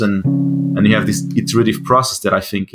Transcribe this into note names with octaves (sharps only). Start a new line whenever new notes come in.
C#3 F3 C4 C#4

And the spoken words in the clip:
and and you have this iterative process that i think